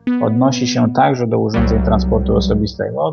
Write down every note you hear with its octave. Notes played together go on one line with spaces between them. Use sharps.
B3
C2 F#3 G3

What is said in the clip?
odnosi się także do urządzeń transportu osobistego.